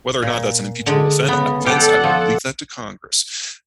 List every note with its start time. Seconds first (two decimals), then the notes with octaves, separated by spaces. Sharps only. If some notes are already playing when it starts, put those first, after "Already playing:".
0.22 A#2
0.86 D3 G#3
1.28 C#3 B3
1.66 G4 A4 D5 F#5
2.04 F3